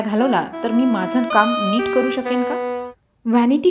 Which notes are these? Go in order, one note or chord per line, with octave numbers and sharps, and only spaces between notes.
F#4
E4
D#5
G4
B3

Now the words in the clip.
घालवला तर मी माझं काम नीट करू शकेन का? व्हॅनिटी